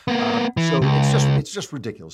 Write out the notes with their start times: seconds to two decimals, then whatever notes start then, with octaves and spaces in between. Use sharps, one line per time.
0.08 A#3 B3
0.57 E3
0.81 C#2